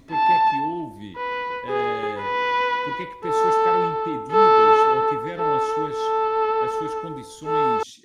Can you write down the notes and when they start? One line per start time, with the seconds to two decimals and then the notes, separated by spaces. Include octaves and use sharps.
0.11 A5
1.16 B4
1.69 G#4
2.21 B4
3.26 A4
4.32 A4
5.36 A4
5.88 A4
7.46 A4